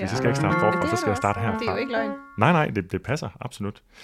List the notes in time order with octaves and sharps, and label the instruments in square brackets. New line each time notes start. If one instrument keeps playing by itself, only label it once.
[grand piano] C3
C#3
D#3
[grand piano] F3 [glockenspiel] C#6 F6 A6 C7
[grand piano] A#3
A3
A#3
C#4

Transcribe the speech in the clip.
Hvis jeg skal ikke starte forfra, det så er skal jeg starte herfra. Det er jo ikke løgn. Nej, nej, det, det passer, absolut.